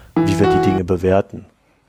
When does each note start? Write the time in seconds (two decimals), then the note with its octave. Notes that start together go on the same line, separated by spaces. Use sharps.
0.16 E3
0.44 F#4